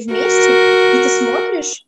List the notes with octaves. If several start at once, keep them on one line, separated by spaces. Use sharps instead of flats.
F#4 A#4